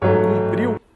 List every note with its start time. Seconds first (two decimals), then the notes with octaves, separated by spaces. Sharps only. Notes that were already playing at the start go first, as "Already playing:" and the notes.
0.01 A1 G#2 F#3 A3 C#5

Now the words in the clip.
cumpriu